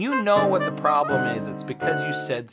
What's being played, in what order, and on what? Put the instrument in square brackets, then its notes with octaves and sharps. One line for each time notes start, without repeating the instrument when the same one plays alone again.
[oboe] C5
[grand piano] D3 G3 C4 D#4 [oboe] D5
[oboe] D5
D#5
D#5
[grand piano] D3 G3 C4 D#4 [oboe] F#5
[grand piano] D3 A3 D#4 F#4 C5 [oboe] F#5